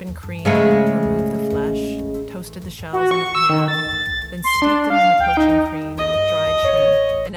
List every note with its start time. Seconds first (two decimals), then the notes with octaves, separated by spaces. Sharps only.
0.45 C#3 G#3 A3
2.93 F#4
3.11 C#6
3.35 E6
3.49 D#3
3.68 A6
4.44 C6
4.62 D4
4.90 F5
5.20 G5
5.37 D#4
5.98 D#5
6.65 C#5